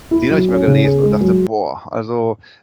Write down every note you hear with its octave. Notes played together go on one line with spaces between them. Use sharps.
E4
F#3
C#4
C#3
G#4
G#3
F#3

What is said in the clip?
den habe ich mal gelesen und dachte, boah, also